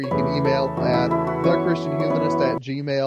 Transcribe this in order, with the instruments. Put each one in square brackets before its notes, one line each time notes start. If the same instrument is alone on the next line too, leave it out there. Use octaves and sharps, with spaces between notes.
[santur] C#5
[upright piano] E2 C#3 E3 A3 [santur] B4
[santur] A4
[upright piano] E2 C#3 E3 A3 [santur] F#4
[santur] E4
E4
F#4
[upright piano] F#2 E3 B3 [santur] C#5
[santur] C#5
[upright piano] F#2 E3 B3 [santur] B4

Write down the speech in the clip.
You can email at thechristianhumanist at